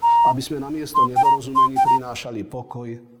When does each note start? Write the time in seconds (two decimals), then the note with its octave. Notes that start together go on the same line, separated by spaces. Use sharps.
0.03 A#5
0.95 C6
1.16 G5
1.25 A#5
1.56 C6
1.77 G5
1.86 A#5